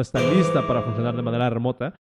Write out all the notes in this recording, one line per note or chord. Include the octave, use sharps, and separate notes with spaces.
G#2 E3 C5 D6